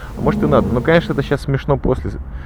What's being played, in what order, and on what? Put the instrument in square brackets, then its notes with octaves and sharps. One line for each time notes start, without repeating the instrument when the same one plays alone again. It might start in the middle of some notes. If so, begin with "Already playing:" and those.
[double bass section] F1 D2 G#3 A#3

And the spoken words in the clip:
а может и надо, но, конечно, это сейчас смешно после,